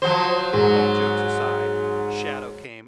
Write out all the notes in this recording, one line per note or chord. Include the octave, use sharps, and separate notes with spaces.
F3 F#3 C5
G#2 F#3